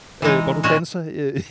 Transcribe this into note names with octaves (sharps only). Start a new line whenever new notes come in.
E3 G#3 D#4
A#2 G#3 C#4 F#4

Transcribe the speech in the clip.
øh, hvor du danser øh, Ja.